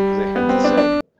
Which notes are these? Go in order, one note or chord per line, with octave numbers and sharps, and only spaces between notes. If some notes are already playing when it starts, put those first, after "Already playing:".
Already playing: G3
B3
C4
D4
D4